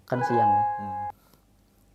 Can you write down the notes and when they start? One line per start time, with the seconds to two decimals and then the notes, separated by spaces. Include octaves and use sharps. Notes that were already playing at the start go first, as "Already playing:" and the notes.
0.13 B4
0.21 G#5
0.29 C5